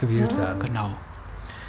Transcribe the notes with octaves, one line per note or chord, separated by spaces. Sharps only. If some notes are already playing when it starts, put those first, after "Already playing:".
G#3
A#3
D4